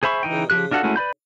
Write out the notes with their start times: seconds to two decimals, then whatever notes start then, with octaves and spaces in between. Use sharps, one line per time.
0.03 G#4 C5 E5 B5 C#6
0.23 E3 D#4 G5
0.50 F3 G4 F#6
0.71 D4 F4 F#4 A4 F#5
0.83 G#3 A3 C#4 E4 F#4
0.96 B4 D5 B5 G6